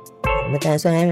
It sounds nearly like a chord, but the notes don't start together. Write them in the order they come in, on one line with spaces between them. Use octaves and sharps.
C5 A4 C#5